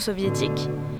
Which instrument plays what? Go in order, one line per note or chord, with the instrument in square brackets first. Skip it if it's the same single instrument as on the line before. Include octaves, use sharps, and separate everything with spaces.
[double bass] B2 D3